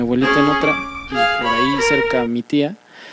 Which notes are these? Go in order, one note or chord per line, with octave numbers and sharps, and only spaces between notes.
C#4 G#4
D6
G#4 F5
C#5 B5
A#4